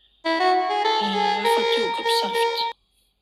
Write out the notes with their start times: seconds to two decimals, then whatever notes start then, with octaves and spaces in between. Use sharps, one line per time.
0.25 E4
0.40 F#4
0.69 G#4
0.84 A4
1.02 A4
1.14 G#4
1.44 A#4
2.04 A#4
2.34 A#4